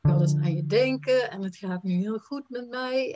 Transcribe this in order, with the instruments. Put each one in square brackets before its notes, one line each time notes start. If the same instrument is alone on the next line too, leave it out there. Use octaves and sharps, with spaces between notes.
[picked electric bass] D3 F3